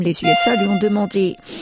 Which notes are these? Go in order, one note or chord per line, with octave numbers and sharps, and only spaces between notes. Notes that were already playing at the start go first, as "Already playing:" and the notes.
F5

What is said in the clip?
les USA lui ont demandé.